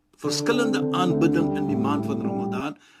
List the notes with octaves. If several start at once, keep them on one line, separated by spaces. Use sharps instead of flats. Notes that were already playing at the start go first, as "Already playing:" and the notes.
D3
C4
D3
D2
G3
A2
A2
G3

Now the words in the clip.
verskillende aanbidding in die maand van Ramadan